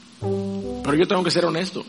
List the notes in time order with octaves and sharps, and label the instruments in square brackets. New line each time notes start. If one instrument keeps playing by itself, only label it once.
[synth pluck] G#2 G4 [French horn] G3
[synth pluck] C2 [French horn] B3